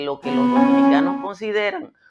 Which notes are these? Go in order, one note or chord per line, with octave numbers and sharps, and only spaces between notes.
B3
C#4